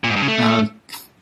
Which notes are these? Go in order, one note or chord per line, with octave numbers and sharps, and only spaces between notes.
A#2
G#2
G2
C#3
A3